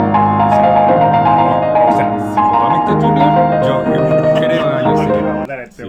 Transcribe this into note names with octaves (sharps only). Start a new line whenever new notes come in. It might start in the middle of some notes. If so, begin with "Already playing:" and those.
Already playing: G#1 G#2 F3 A#3 F5 A#5
G#5 C6
F5 A#5
D#5 G#5
C5 F5
D#5 G#5
A#1 G#2 D#3 C5 F5
F5 A#5
F5 A#5
G#5 C6
F5 A#5
D#5
D#5
D#5 G#5
A#1 G#2 G#3 F5 A#5
G#5 C6
F5 A#5
G#5 C6
D#2 D#3 G#3
F5 A#5
F5 A#5
C5 F5
D#5
C5
C2 C3 D#3 A#3 D#5
D#5
D#5
D#5
D#5
D#5
D#2 D#3 G#3 F5 A#5
C5